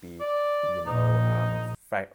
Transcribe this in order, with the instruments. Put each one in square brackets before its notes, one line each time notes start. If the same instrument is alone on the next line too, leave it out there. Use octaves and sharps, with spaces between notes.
[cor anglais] D5
[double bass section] A#1 [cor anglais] D#4